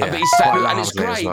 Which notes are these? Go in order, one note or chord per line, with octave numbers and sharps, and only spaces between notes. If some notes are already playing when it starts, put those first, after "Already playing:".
B5
F5
G#5
C#6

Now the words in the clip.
but he's standing, and it's great well.